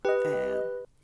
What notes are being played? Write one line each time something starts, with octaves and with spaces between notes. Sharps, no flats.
G4 B4 D#5